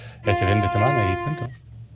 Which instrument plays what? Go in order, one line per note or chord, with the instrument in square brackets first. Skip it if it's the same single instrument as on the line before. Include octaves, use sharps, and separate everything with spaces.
[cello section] F4